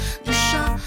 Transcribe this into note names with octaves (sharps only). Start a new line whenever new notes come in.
A#3 A#4